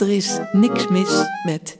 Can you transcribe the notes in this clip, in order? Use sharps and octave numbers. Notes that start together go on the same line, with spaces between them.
E3 G#3 B3 G5
E5
G#4
B2 A#3 C#4
D#3 G3 A#3 D#4 A#4
G5
G#5